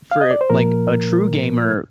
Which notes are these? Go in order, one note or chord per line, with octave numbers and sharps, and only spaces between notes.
F5
D#5
D5
C5
A#2 F3 A#3 A#4